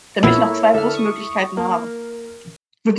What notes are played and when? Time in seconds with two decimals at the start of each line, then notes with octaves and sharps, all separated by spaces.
0.23 A#2 A#3 B3 E4 A4 A#4 C#5
0.74 D3 A4 E5 F6
0.94 C#6 D#6
1.57 A#3 A#4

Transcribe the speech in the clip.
damit ich noch zwei Busmöglichkeiten habe. Würde